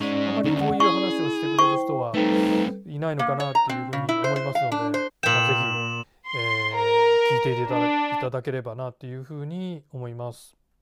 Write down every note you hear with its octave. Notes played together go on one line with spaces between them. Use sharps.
G#3 C#4 D#4 D5
D#2 D3 D#4
F#5
E4 G#4 C#6
C5 G5 C#6
G3 A3 C4 D#4 A4 B4
A#3
C#5
A#5
C4
C#3
E4
C5
C5
F5
D4
C5
A#2 G5 E7 F#7
C6
A#4
D4